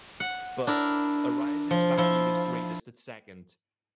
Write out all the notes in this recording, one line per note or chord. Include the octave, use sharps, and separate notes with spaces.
F#5
D4 E4 A#4
F3
F3 E4